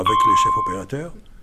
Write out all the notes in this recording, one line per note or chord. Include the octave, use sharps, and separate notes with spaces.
C6 C#6